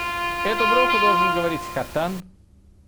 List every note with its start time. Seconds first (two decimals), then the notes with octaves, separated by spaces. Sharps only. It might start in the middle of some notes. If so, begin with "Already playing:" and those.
Already playing: F4
0.56 F4
0.88 F4